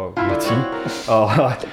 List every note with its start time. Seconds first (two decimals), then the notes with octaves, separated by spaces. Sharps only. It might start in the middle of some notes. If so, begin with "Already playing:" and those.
0.17 E4 F4
0.29 D3
0.44 C4 F#4 C#5
0.72 A#4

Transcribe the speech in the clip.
věcí. A,